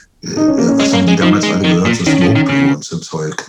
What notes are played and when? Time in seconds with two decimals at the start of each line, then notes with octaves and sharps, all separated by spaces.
0.37 D#4
0.48 C#4
0.58 A#3
0.68 C#4
0.80 G#3
0.93 A#3
1.08 G#3
1.22 F3 D#4
1.43 G#3
1.64 D#3
1.85 A#2
2.06 D#3 C#4
2.21 F3
2.35 D#3
2.49 C#3